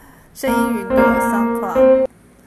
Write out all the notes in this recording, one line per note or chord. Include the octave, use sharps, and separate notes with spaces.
A#3
C4
A#3
A#3
C4